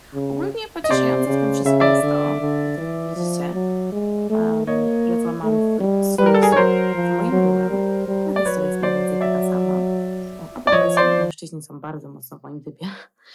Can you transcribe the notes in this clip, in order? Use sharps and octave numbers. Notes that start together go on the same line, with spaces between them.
C#3
D#5
C3 C5 D5
C#3
C#3 E5
D5 E5
D3
D3
E3
F3
F#3
G#3
A3
A#3 C#5 D#5
A3
G3
G3 B4
A#4
A4
G#4 A#4
C#5
F#3 A#4 C5
F3
F#3
G3
G3
D5
F#3 B4 C#5
C5 D5
D5 E5
D5
F3 C#5 D#5
C5 D5